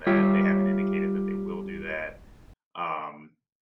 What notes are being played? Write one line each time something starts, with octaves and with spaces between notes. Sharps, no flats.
G3 F4 G4 C#5 E5